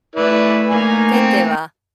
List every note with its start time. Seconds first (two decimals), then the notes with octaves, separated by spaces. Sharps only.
0.16 A3 E4 B4 D5
0.68 A3 A#3 D#4 G#5
1.12 C4